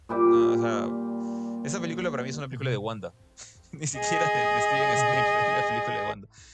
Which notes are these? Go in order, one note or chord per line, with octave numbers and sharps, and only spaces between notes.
A#2 G3 G5 D6
G#4 D#5